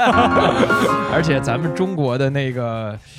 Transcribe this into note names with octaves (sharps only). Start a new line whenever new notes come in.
F2 C#6 F6
C2 C#6 F6
A#2
G#3 C#6 F6
C#4 C6 D#6
C#2
C#3
F3
C4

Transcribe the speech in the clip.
而且咱们中国的那个